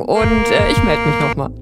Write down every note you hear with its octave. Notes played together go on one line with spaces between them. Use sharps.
A#3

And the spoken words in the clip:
Und äh, ich melde mich nochmal.